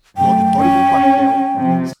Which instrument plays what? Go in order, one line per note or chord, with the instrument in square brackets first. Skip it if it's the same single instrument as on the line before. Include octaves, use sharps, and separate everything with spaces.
[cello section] F#2 A3 [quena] G5
[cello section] C#4
C3 F3